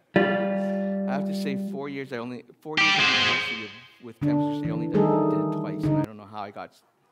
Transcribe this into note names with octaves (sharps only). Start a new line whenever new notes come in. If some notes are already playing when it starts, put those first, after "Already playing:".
G3 F4
G4 D5
G#3 C5
D3 D4
E3
D#3 G3 A3 D#4 G#4 A4
D3 D#4